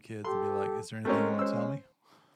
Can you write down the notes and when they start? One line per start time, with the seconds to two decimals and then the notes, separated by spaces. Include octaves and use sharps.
0.24 G4 A4 C6
1.05 G#3 A3 C4 C#4 A#4
1.39 C#4 C5 E6